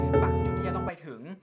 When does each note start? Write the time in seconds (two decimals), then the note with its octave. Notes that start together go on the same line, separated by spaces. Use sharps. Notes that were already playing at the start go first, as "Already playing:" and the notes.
Already playing: E1 C#3 A4
0.14 E1 A4
0.43 E1